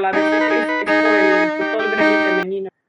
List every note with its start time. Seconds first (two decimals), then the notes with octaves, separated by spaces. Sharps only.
0.13 D#4 G#4
0.22 G4
0.32 G#4
0.41 B4
0.50 G#4
0.69 B4
0.87 D#4 G#4
1.05 G#4
1.61 G4
1.79 G4
1.98 D#4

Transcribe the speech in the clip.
la vez es, es por, el, todo el gremio femenino.